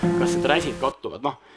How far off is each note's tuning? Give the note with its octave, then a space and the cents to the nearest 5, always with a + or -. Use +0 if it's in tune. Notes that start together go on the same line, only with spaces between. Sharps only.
F3 -10